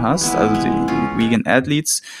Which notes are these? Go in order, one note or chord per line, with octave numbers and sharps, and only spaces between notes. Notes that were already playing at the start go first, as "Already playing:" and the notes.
Already playing: E3 E4
G#3 B3 E4
G#3
C#4 F4
G#3